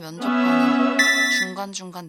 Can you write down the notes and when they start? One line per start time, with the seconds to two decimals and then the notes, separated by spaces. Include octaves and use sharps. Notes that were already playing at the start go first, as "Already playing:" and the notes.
0.21 B3 C#4 E5
0.99 A6 B6